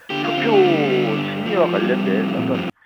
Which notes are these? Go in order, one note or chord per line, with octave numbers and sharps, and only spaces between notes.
D3 G4
F4
D3 C4
A3
D3 G3
D3
G2
F3
F2 G3
C3
F2
F3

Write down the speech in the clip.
투표 심리와 관련된 어떤 음.